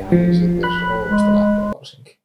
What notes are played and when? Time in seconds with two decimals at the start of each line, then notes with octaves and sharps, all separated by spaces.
0.12 F3
0.63 B5 F#6
1.09 G#3